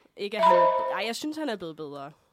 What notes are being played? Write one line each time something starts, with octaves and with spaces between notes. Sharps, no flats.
C5 D#5 E5 A#5 B5